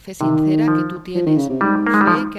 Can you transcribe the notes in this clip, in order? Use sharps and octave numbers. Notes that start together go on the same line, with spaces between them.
C3 D#3
F3
F3
D#3
C#3
C3
G#2 G3
A#3
G#3
G3
F3